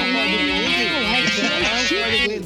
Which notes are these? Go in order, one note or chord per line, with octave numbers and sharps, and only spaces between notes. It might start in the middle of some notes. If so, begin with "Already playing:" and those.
Already playing: F#3
F3
F3
F#3
C#4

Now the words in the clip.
o Não, código não, livre? não, Isso aqui é não é o o chip. código livre,